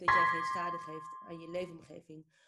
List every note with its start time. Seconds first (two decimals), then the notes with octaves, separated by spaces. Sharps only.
0.08 C6 D6 G#6 A#6 B6